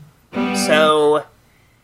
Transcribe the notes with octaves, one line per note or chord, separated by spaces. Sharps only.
G3 B3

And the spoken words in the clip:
so